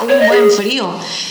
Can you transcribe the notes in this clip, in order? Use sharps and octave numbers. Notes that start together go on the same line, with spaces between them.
C#5
D#5
G#4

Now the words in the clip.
un buen frío.